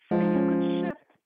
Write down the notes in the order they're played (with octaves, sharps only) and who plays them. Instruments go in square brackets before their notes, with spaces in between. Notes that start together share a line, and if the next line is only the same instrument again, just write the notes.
[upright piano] F3 [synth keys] G#3
[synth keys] C#4